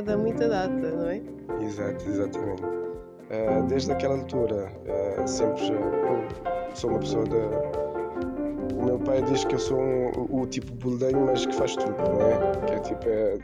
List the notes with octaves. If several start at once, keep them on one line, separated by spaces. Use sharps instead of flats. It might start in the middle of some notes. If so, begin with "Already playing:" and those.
D2 C3 F3 C4
D4
C4
D4
F4 A4
F2 C3 F3 C4
D4
F4 A4
F4 A4
F2 C3 F3 G4 C5
C5 F5
A4 D5
A4 D5
C2 C3 G3 G4 C5
A4 D5
D4 G4
C5
F4 A4
A4
G4 C5
C5 F5
D2 D3 G3 G4 C5
D4 G4
F4 A4
A4 D5
C5
A4 D5
F4 A4
C4 F4
D4
G2 G3 C4
D4
D4
A4
G4
F4 A4
C2 C3 G3
D4 G4
G4
C4 F4
G4
F4 A4
G4 C5
F2 C3 G3 A4 D5
C5
A4 D5
D5
G4 C5
A4 D5
C5 F5